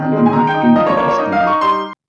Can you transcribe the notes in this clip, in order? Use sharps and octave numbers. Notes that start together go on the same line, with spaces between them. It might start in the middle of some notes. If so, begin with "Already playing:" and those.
Already playing: D#3
G#3
G#5
D#3 A#5
G5
D#4
G5
F3 D#5
C#5
A#3 C#5
C#5
D#4 D#5
F5
D#4
C#6
G3 C6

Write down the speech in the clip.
anderen Markt bringen und dort auch skalieren.